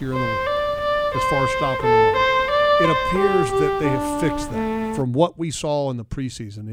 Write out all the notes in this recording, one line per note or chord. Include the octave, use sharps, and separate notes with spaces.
C5
D5
D5
C5
A4
C5
D5
C5
G4
G4
D4
A3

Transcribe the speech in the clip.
year in the league, as far as stopping the run, it appears that they have fixed that from what we saw in the preseason.